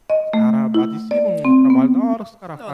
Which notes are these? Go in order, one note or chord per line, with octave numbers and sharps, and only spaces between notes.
D#5
A3
E4
D5
C4
B3